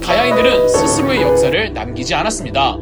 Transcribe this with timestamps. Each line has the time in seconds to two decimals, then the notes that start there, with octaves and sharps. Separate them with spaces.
0.09 C#5 E5
0.31 B4 D#5
0.74 D#2 C#3 F#3 A4 C#5
1.17 G#4 B4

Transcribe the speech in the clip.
가야인들은 스스로의 역사를 남기지 않았습니다.